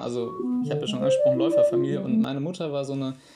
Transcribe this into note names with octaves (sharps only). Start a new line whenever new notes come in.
F#4
B3
D3
G#3
C5
D5
E4
D5
F4
G3
A3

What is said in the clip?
Also ich habe ja schon angesprochen, Läuferfamilie und meine Mutter war so eine